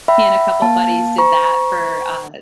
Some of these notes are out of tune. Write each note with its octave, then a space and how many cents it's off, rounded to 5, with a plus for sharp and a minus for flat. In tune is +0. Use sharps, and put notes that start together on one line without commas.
E5 +10 G5 -45 B5 +5
A#3 +25 F5 +0 A5 +0
C5 -25 A#5 +35 C#6 +0